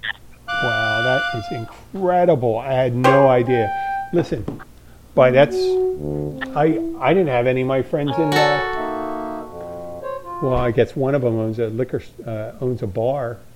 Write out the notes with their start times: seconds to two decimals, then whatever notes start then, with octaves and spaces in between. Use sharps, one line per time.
0.48 F5 D6 F#6
3.04 G4 C5 C#5
3.49 G5
5.16 A#3
5.49 F#4
5.96 D2
6.32 C4
6.63 E4
8.10 A#4 C#5 G#5
8.32 F#4 A4
8.76 A#3 D#4 E5
9.42 F2
10.02 C5 C#5
10.23 F4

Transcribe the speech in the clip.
Wow, that is incredible. I had no idea. Listen, but that's I I didn't have any of my friends in uh well, I guess one of them owns a liquor uh, owns a bar,